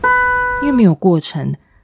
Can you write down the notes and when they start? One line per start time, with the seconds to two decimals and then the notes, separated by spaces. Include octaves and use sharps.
0.04 B4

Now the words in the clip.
因为没有过程，